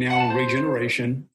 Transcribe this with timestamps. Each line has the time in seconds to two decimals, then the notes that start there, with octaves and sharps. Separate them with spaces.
0.10 F#5
0.20 A5
0.30 C5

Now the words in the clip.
now on regeneration,